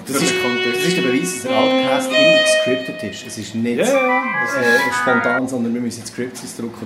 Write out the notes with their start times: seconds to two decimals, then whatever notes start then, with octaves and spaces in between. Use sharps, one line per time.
0.19 F#4
1.46 C4
2.10 D#5
3.93 D6
4.08 B5
4.22 C5
4.34 G#5
4.49 C#4
4.62 G#5
4.79 B5
4.91 B3
5.07 A#4
5.20 F5